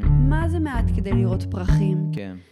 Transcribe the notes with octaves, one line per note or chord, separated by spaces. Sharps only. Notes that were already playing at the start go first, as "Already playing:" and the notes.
D1 D3
F2
G1 F2
A#2 A#3
F#2
D#3 D4